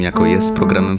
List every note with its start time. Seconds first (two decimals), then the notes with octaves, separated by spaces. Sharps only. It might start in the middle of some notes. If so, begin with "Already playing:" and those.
0.14 A3
0.55 G3 A3